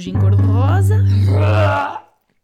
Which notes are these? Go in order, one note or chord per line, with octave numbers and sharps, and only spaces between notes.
C#4
G2 B3
C#4